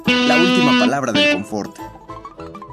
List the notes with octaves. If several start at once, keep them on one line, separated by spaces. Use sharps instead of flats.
B3
D4